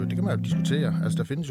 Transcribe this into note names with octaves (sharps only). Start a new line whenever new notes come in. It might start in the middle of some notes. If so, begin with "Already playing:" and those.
Already playing: A2 F3 B3
E3 G3 C4